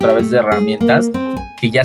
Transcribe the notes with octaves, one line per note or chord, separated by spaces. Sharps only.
G4
A3
G#4
A#3
C4
G#5